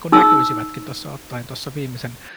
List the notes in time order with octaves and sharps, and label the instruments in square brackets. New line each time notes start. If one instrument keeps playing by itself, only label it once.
[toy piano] D#4 E6